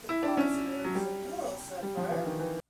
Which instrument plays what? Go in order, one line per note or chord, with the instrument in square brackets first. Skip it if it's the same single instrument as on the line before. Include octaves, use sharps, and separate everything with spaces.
[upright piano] E4
D4
C#4
F#3
G3
G3
F3
E3
D#3
E3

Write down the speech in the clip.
the positives. And hello, Sapphire.